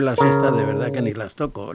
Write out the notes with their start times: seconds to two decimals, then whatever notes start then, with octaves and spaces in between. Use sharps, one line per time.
0.18 C#3 A#4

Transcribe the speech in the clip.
y la sexta de verdad que ni las toco.